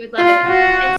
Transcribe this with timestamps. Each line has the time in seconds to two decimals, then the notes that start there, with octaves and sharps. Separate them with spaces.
0.18 F4
0.47 F#4